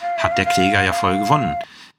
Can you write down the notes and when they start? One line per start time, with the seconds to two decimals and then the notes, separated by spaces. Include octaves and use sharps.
0.01 F5
0.17 E5
0.31 F5
0.45 F5
0.90 F5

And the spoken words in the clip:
hat der Kläger ja voll gewonnen.